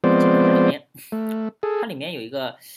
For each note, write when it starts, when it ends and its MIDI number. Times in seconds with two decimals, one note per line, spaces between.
0.04 0.70 53
0.04 0.70 56
0.04 0.70 59
0.04 0.70 60
0.04 0.70 72
0.04 0.70 74
1.12 1.49 57
1.63 1.83 68
1.63 1.83 69